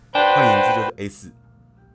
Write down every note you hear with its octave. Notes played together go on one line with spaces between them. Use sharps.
D4 F#4 B4 C5 G5